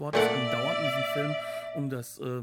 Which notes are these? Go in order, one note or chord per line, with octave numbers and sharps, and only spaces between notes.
A#2 A3 D5 E5 F#5